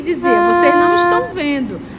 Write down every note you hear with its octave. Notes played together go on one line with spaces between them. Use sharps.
F4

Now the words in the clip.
dizia? Vocês não estão vendo,